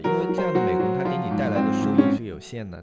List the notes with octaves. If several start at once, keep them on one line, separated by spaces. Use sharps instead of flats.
F#3 A#4
A#4
F#3
C5
F#3 F#4
F#3
F3 F4
G#2
G#2 C4
G#2
C#4